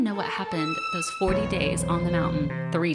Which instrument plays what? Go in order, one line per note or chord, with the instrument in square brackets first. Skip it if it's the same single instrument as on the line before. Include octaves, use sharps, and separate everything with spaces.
[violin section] A4 A#4
E6
[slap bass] B1 F2 [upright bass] E3 [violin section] C#5
[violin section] C5
[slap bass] C3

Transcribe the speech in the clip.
know what happened those forty days on the mountain three